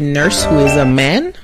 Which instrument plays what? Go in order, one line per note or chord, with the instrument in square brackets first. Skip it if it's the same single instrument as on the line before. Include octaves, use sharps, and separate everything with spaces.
[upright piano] G2 C5
[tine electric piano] A1 E2 D#5 [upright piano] G3 [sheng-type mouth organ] D4 E5
[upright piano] A#3 G5 E7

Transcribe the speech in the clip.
nurse who is a man